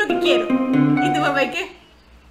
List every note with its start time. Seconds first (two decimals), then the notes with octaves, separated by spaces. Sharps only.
0.10 F4
0.26 D#5
0.50 C4
0.73 D3
0.97 F#5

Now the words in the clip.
lo que quiero. ¿Y tu papá y qué?